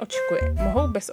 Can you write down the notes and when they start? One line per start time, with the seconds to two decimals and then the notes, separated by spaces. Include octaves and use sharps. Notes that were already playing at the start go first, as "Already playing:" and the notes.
0.12 C5
0.41 D#2
0.57 A1 E5
0.76 E2 D6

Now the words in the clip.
očkuje, mohou bez